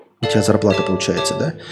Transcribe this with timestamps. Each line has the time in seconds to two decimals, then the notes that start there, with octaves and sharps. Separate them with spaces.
0.23 A4 D5 F5 A5
0.70 G4 C#5 E5 A5 D6
1.17 G4 C#5 E5 A5 D6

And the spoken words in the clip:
у тебя зарплата получается, да?